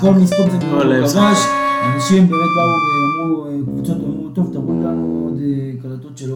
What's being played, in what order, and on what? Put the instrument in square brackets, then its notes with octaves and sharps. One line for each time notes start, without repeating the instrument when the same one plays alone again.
[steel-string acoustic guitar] C#3
C5
D5
C3
D3
E3
[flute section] C#4 D5 C#6
[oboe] D6
[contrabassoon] C#2
C2
E2